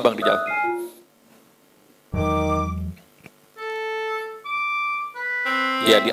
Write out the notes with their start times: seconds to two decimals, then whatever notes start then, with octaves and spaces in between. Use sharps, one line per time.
0.22 E5 D#6 E6 F#6
0.46 G#5 F6 C7 D#7
0.64 F4
2.13 E2 D#3 F#3 G#3 D6
3.58 A4
4.45 D6
5.15 B4
5.45 C4
5.85 E5